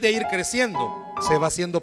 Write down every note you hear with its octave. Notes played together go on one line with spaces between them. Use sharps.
F#5
F5 G#5
G#5 B5
D6
G#5 B5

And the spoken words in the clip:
de ir creciendo, se va haciendo